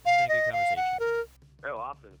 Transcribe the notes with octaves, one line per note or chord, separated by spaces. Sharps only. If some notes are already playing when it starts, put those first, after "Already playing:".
F5
D#5
F5
F#5
A#4